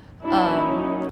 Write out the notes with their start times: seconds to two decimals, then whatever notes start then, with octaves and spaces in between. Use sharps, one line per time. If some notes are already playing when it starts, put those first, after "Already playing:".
0.22 F#3 A#3 C#4 D4 E4
0.55 D#4